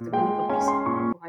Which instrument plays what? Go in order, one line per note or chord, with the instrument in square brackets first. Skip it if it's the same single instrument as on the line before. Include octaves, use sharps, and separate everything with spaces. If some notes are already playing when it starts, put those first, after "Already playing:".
Already playing: [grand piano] A#2
G#3 G5
C#4 G#5
C6
A#2 C#6